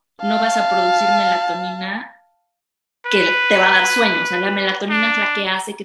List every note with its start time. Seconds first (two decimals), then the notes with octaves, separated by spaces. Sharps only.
0.22 F5 A5
3.06 B4
4.90 D4